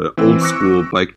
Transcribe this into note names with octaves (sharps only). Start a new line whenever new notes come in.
E3 C4 E6
C#6 D6 E6 F#6 A#6 C#7